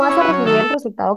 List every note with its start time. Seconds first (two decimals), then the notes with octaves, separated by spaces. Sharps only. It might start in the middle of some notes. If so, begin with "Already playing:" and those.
Already playing: E4
0.09 C#4 C#5
0.21 B4
0.28 F#3 C#5
0.46 D#3 A4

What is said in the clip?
vas a recibir el resultado